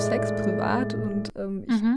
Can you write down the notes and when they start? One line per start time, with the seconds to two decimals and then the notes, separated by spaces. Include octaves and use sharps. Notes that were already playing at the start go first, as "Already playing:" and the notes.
Already playing: A2 G#3 D5
0.17 A2
0.43 G#3
0.69 G#3
0.95 A2